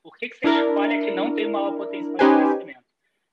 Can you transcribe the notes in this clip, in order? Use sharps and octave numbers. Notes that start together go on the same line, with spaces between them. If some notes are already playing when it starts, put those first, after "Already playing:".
D4 E4 A#4
C#4 D#4 G4 B4 C5 G#5